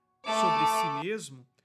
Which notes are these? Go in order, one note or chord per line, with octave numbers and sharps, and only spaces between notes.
A3 D6